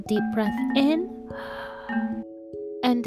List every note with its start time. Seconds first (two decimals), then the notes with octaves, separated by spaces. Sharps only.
0.16 A3
0.46 A#3
0.58 C4
0.70 A#3
1.89 A#3
1.93 A3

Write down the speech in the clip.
deep breath in and